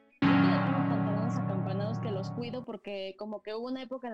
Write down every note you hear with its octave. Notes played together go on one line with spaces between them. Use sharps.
F#2 A#2 D3 D#3 F#3 C#4